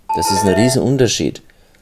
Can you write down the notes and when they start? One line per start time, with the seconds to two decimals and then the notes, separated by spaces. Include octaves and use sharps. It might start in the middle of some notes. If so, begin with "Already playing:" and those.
0.09 A5
0.25 E4 G#4 B4 A5
0.36 D#5
0.47 E5
0.57 F#5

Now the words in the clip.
Das ist ein Riesenunterschied.